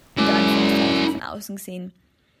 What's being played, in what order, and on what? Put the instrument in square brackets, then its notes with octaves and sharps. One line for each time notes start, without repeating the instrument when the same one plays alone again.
[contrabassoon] F#2 [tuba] G#3 [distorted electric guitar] E4 D5